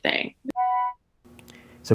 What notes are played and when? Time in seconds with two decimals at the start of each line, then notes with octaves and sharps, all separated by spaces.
0.56 F#5 B5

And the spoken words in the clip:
thing. So,